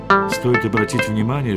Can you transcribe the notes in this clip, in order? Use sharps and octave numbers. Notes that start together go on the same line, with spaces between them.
G3
C5
A4
A4
C5